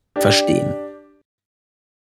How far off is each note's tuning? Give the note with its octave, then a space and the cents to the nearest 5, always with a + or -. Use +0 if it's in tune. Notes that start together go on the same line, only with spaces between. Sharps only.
D4 +0 G4 +0 D5 +0